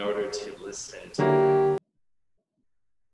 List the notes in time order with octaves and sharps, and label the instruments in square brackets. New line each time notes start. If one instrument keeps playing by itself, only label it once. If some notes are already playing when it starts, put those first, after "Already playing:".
[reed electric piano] D3 [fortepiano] F#3 A#3 E4 [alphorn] G4